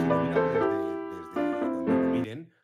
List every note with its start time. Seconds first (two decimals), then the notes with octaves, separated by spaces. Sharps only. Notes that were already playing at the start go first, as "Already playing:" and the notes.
Already playing: E2 C3 E3
0.10 B4 D5
0.36 A4 C5
0.55 A4
0.61 E4 G4
1.36 D4 F4
1.53 D4
1.61 C4 E4
1.87 F2 C3 F3 A3 C4